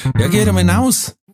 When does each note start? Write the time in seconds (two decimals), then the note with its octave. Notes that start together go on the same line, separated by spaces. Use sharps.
0.05 C3
0.15 G#2
0.25 F3
0.35 B2
0.44 F#2